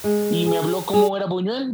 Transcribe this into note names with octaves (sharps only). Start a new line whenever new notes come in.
G#3
G#4
G#4